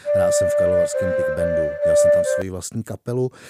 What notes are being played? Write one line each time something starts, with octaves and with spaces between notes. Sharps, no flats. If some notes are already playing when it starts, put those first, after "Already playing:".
D5
C5
D5
D5
C5